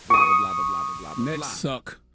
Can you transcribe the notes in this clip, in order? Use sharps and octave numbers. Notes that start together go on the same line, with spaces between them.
C#6 D#6